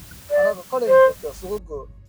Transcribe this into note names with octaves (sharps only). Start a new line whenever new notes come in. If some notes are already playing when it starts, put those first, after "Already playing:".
D5
C5